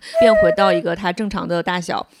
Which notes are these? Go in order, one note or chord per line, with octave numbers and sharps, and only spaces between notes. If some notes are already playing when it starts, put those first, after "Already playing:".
E5
D#5
D#5